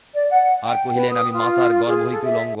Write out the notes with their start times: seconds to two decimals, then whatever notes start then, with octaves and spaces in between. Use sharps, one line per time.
0.14 D5
0.30 F#5
0.64 G5
0.95 B4
1.10 D#6
1.33 F4
1.87 G#4
2.12 A4
2.24 E5